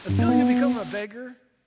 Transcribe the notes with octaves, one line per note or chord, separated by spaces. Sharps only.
G2
A#3
B3